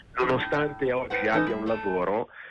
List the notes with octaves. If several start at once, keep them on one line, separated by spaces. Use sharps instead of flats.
F2 D4
A2
A2 B4 C5 F#5
E3 C#4 D#4 A4 B4 D#5
G3 E5
A3 A4